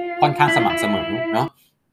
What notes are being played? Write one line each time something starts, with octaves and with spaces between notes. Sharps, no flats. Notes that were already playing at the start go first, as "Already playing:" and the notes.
Already playing: F4
E4
F4
E4